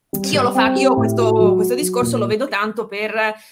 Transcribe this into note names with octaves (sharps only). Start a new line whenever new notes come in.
G3
G3
C4
G4
A2
F#4
F#3
F#4
F#3
A#2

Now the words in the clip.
Io, lo fa, io questo, questo, discorso lo vedo tanto per